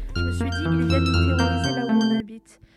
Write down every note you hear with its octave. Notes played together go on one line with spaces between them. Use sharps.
F2 F6
A#3
G6
E3
F2 E6
E6
F2 F6
A#3 G6
C3 G6
A3
G6